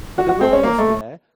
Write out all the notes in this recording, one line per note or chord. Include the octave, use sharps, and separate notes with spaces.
F#4
F#4
C4
C#4
A#3
A3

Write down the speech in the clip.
Ta dobrovolnost je,